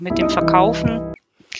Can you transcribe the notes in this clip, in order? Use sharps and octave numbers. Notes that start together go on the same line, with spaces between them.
C2 E4
D#4
E4
E3